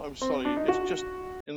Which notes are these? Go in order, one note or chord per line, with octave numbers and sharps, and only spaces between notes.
C4
D4
D#4
F#4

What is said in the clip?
I'm sorry, it's just in